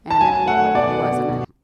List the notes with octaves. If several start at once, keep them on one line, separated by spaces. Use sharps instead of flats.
A5
F#3 G#5
A3 F#5
B2 D5
B2
B2